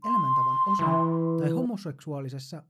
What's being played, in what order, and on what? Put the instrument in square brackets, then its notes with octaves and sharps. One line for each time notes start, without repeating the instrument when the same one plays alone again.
[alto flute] C6
[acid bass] E3